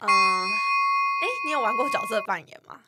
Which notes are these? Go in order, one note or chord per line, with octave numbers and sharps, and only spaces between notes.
C#6 C7 D#7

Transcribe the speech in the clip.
嗯，哎、你有玩过角色扮演吗？